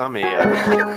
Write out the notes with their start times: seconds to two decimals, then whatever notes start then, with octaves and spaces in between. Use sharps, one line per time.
0.23 F#4 G#5
0.40 F#5
0.45 G#3
0.67 G#3 G#4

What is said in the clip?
Hein, mais euh,